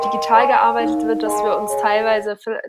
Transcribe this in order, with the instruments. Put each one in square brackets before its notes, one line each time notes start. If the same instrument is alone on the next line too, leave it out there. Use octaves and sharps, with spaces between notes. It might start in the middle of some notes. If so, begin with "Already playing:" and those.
Already playing: [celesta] A#4 D#5 G5 C6
C#5 G#5 C#6
D#4 A#4 F5
G#4 D#5 G#5 C6
G#4 C#5 G#5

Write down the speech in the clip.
digital gearbeitet wird, dass wir uns teilweise